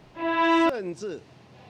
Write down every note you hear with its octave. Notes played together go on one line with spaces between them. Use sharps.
E4